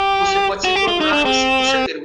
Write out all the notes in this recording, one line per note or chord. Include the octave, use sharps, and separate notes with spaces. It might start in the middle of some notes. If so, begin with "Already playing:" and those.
Already playing: G4
F#4
G4
F4
D#4
D4
C4